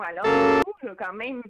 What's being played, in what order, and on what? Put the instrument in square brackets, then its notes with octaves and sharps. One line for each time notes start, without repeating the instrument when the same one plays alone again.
[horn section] F#2 C#3 F#3 A#3 [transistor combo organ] A4